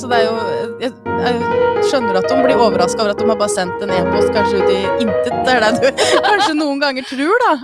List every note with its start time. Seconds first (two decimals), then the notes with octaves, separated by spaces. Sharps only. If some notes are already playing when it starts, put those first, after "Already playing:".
Already playing: G#2 F#3 A#3
0.11 G#4 B4
0.35 A#4
1.05 F#2 F3 A#3 A#4
1.40 A#4
1.51 B4
1.61 A#4
1.76 G#4
2.01 A#4
2.24 D#5
2.31 F5
2.38 B4 D#5
2.47 D#2 C#3 G#3 A#4
2.72 B4
2.83 A#4
3.18 G#4 B4
3.42 G#4
3.65 A#4
3.89 F2 F3 G#3 A#4 C#5
4.06 A#4
4.13 G#4 B4
4.36 A#4
4.59 G#4 B4
4.83 A#4 C#5
5.07 B4 D#5
5.31 D#2 D#3 F#3 A#3 F5 G#5
5.57 D#5
5.66 C#5 F5
6.02 B4 D#5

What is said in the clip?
Så det er jo, jeg er jo skjønner du at de blir overraska over at de har bare sendt en e-post kanskje ut i intet. Det er det du kanskje noen ganger tror, da.